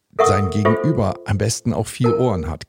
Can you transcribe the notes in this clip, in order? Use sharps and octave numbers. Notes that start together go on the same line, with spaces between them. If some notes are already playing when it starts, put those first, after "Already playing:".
A4 A#4 E5 F#5 C#6 D#6
F4 G4 A4 C5 E5
A#4 A5